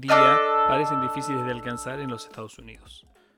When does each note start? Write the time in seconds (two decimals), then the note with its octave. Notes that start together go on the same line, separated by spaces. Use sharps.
0.08 D4 A4 D#5 F6